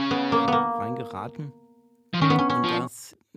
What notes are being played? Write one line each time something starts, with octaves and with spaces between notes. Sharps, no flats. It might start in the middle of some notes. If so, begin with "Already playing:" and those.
Already playing: C#3
B3
A#3
A#3 B3
F3
D#3 C#4
B3
C#4
C#4
F3